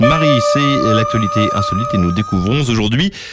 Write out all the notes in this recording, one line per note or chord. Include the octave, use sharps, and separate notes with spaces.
D5 D#6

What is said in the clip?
Marie, c'est l'actualité insolite et nous découvrons aujourd'hui